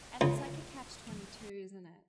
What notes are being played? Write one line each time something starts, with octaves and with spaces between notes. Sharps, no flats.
C#2